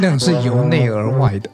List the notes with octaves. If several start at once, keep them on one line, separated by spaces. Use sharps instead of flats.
B2
C3